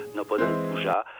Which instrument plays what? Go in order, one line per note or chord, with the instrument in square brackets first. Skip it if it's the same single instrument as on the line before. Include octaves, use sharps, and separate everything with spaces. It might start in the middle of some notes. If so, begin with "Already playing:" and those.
Already playing: [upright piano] G#4
[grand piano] E3 G#3 C4